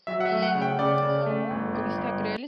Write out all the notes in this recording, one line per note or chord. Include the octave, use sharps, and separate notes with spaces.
F#3 E5
F#5
E5
A3
F#5
C#3
G5
C#3 D5
C#3
A3
G1
G1
G1